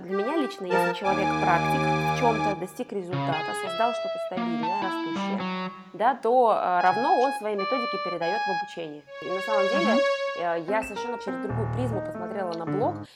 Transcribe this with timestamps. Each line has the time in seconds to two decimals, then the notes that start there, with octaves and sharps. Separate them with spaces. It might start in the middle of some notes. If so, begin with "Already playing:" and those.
0.10 G4
0.70 F3 A#4 A5
1.04 D#2 G#5 D6
3.13 C#3
3.32 G#4
3.67 E5
4.37 A#3
4.63 A5
4.82 E4
5.16 G3
5.40 F#3
6.79 G#5
7.58 D5
8.22 G#5
9.06 C#5
10.68 C4
10.82 E7
10.96 A#4
11.28 C4
11.49 D#1
11.93 D#4
12.14 A3
12.67 D3
12.82 G#2